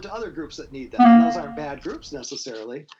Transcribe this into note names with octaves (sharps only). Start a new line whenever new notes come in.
B3
A#3